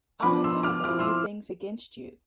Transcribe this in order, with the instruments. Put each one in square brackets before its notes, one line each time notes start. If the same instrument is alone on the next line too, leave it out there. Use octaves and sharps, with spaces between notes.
[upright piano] F3 B3 D4 B5 D6
C6 E6
D6 F6
F3 C4 E4 D6 F6
C6 E6